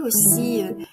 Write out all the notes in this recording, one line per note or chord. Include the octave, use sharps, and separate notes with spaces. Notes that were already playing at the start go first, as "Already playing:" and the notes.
G#3
D#3
G3
E4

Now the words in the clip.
aussi euh,